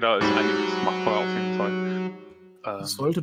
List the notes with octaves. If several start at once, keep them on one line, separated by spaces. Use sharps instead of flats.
G#2 F#3 G3 F#4 G4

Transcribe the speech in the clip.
da ist einiges machbar auf jeden Fall. Ähm, sollte